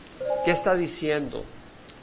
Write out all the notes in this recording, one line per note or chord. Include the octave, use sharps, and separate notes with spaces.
C5 D5 G#5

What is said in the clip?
¿Qué está diciendo